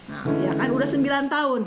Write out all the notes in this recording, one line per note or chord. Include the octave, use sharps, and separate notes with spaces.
D3 E3 G#3 A3 C#4